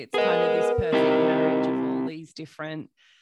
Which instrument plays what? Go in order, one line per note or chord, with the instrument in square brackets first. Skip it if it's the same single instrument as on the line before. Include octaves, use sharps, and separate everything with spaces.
[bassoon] B3 [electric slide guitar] G#4 D#5 [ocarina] A#4
[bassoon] D#3 [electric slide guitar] C4 E4 G4